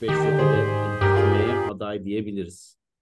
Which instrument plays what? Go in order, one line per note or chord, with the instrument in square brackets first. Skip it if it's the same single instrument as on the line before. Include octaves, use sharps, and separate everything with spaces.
[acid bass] D#3 [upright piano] G4
[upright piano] G4
[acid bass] D3
[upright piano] G#4 C5
[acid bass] G#2
[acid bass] G2 [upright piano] G4 A#4
[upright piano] F4 G#4
G4
G4